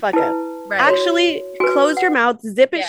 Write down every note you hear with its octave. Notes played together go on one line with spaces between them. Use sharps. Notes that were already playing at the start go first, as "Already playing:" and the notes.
E4 B4 A5
F#4 C#5
F#4 B4 G#5
F#5